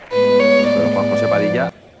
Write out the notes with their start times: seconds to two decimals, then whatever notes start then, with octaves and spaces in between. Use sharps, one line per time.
0.11 A2 G#3 B3 B4
0.40 C#5
0.68 D5
1.24 F3 B3